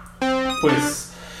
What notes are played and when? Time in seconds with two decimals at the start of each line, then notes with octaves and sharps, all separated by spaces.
0.22 C4
0.50 D#6
0.69 D4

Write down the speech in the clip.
pues